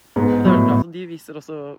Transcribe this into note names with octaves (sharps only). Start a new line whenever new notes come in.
G#2 B3
A2 F#3